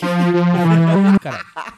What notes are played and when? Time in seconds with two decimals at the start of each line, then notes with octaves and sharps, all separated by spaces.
0.02 F3
0.34 F3
0.64 E3
0.95 G3